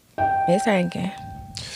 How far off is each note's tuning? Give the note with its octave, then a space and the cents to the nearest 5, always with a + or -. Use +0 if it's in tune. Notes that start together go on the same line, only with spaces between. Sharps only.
G5 -5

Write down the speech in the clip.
It's hanging.